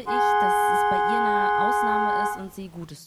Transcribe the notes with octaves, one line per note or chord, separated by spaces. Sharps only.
G#4 F#5 C6